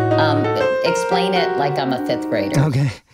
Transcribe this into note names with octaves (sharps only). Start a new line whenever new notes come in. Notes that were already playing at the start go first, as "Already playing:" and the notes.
Already playing: A2 D#4 F#4
D#4
A4
C5
A#4
G4
F#4
D3
A#3
D4
D#4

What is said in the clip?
Um, explain it like I'm a fifth grader. Okay.